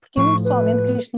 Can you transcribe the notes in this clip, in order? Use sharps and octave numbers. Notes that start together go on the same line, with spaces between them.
A2 F3 C#6
B4